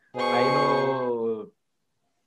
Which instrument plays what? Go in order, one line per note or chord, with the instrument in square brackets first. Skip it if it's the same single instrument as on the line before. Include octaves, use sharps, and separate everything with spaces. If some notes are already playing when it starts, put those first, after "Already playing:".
[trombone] B2 [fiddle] G#4 C#6 [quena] C5